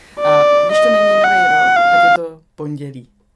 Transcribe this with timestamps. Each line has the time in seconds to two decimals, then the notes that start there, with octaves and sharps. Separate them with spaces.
0.21 D5
0.72 D#5
1.24 F#5
1.76 F5